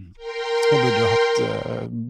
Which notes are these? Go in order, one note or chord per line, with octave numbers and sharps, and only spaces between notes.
A#4 G5 C6